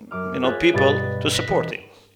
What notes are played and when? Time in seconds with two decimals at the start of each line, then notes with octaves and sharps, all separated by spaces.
0.11 F#2 D6 F6
0.43 F4 G#4 C#5 F#6 A6 B6
0.74 G2 B2 G4 B5 F#6 A6
1.32 E6 F#6 A#6 B6
1.49 E1